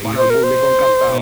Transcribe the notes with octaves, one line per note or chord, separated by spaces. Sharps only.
C5
A#4
C5